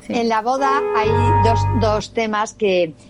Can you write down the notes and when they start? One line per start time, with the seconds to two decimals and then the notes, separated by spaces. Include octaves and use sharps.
0.57 B3 G#4 A4
1.04 G1 A#4 D5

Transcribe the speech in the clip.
En la boda hay dos, dos temas que,